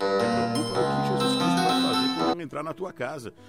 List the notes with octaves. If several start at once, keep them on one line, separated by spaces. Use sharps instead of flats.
G2
A#2
C6
C#2
C4
F3
F#4
C4
A4
E2